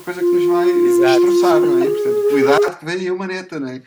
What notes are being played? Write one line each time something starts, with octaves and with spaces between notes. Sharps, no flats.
F4
G#4